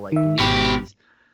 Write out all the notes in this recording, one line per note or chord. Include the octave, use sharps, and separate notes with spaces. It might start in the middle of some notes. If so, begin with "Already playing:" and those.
D#3 E5
G#1 B2 G4 B5